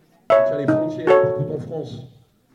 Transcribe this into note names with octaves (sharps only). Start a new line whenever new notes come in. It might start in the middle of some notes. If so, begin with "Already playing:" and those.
C#5 E5
D#4
F#4 A4 C#5